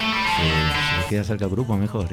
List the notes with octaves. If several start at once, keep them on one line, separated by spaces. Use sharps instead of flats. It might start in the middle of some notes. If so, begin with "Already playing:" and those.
A3
G3
F3
D#3
D3
D3